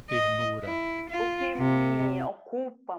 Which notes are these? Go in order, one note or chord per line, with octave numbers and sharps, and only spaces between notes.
D#5
E4
F4
C3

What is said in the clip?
ternura? O que me ocupa